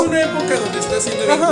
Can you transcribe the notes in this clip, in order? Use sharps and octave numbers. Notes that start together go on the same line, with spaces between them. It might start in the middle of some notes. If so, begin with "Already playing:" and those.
A#2 F3 F4
F#4
G#4
F#4
G#4
C#5
C5
D#5
C#5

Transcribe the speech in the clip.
una época donde está siendo bien Ajá.